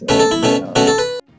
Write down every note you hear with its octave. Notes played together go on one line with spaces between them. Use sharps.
B2 A3 C#4 B4
A4
E4
B2 A3 C#4
B2 A3 C#4 F#4
A4
B4